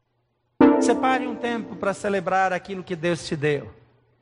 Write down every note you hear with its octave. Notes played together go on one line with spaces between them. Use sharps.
C4 D4 E4 A4 A#4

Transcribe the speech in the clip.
Separe um tempo para celebrar aquilo que Deus te deu.